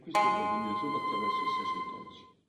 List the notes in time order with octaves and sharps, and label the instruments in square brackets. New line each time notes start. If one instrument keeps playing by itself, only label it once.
[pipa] G#3 [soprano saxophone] C6